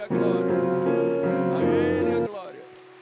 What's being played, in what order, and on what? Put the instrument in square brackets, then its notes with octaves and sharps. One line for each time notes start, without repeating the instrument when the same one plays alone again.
[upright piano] C3 F#3 A#3 C#4 F4
C#3 F#3 C4 F4
F3 A#3 C#4
C#3 F#3 C4
F#2 F3 A#3 D#4
C#3 F3 A#3